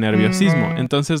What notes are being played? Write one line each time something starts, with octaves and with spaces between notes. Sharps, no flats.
F#3
E3